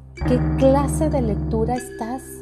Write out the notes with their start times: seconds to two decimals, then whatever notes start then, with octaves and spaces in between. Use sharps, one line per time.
0.21 C#2 D#3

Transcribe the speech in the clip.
qué clase de lectura estás